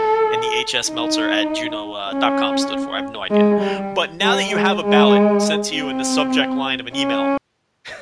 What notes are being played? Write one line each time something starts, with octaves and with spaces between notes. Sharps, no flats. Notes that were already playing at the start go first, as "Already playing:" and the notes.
Already playing: A4
D#4
C#4
G#3
G3
G3
G#3
G#3
C4
C#4